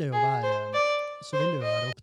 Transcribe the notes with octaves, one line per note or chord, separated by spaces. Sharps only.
G#4
C5
D5
C5
D#5